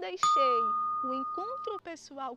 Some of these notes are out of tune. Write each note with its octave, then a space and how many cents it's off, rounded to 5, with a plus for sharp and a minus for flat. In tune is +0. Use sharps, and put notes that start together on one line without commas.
D#6 -20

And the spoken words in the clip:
deixei o encontro pessoal